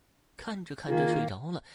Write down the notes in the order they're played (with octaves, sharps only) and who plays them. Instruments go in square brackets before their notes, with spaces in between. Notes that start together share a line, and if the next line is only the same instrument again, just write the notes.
[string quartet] D#3 A#3 [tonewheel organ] F4 G#4